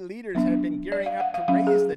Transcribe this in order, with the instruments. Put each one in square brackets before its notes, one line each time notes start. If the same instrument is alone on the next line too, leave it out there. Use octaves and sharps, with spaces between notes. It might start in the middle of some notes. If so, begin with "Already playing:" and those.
[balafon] F#3 B3 D4
D5
F5
F#5
F5
F#3 C#4 F5
G#4